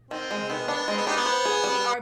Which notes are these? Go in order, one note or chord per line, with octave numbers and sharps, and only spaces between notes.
D#3 C4
G#3
D#3 B3
B3 D4
G#3 C4
B3
D4 D#4 G4
B3
C5
G#4
G3